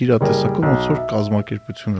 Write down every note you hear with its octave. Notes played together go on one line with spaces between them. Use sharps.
F#1 G3 G#4 A#4
B1
E5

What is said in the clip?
իր տեսակով ոնց որ կազմակերպություն